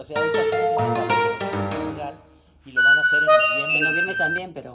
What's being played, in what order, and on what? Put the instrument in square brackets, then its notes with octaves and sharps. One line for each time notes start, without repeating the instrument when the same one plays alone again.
[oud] A#4
A4
F5
A#2
F4
A#4
G3
G2
D#2
[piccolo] F#6
F#6
D#5
F7
E7
G6
G6